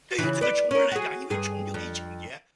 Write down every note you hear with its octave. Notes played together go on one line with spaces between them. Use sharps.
C#3 E3
B4 D5
C#4 A#4
F#4 G#4
G2 G#4
F2